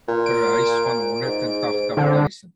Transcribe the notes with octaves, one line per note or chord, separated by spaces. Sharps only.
A#2
D7
G#2
G#2
D3 C4